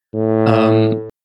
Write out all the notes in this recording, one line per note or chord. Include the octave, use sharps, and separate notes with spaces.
A2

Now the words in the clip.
ähm,